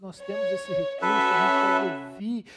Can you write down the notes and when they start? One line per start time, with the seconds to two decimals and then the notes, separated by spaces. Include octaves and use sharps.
0.22 C#5
1.02 C#4 F#4 A4 B4 E5